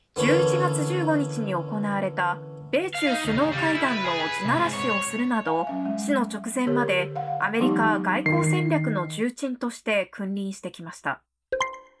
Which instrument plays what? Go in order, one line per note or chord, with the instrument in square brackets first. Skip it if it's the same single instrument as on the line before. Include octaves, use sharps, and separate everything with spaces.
[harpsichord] D3 E3 A#3 C#4
[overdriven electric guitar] F5
D#4
D2
C#3
G3
E4
B4
G#4
B4
C3
G#2
C#5
[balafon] F5 G#5
F#3 C#4 E5
G#3
D3 G4 A#4 C#5
F5 F#5
E3 F#3 G#3 B3 D#4 G4
[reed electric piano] D#3 [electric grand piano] C7